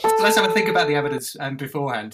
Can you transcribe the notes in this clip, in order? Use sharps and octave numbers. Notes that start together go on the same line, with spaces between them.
A4 E6